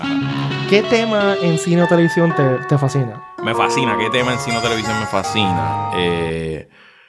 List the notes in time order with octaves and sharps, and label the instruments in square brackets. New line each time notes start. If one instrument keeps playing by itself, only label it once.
[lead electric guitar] C#4
C#2
F#4
E5
G4
[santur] A5
F#4
[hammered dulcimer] F4
A#3
D6
C#5
[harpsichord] C#3
F5
F#4
C#4
[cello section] G#2 D3 [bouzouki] A#3 [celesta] G5 [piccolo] D#6